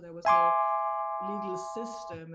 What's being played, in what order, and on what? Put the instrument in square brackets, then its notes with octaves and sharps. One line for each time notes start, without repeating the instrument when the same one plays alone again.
[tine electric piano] E5 G#5 C6 D6